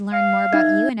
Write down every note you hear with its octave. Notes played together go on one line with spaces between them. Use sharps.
F5
D#4 E5 G#6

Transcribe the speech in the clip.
learn more about you and